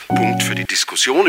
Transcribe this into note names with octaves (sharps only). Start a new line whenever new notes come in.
A#2 F#3 C#4 F#5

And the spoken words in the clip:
Punkt für die Diskussion.